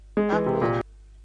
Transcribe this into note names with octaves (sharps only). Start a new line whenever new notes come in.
G#3
E3
C3
A#2